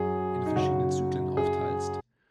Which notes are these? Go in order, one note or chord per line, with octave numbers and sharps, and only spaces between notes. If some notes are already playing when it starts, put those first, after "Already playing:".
Already playing: F#2 F#3 G#4
D#4
F#2 C#3 F#3 F#4
F#2 F#3 G#4